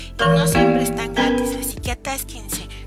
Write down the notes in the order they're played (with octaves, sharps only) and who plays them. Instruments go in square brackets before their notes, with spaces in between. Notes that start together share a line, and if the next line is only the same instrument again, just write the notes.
[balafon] D#3 E3 G#3 A#4
A#3 B3 E4 G4 D5 F5
B3 C#4 A#4 B4 G5 B5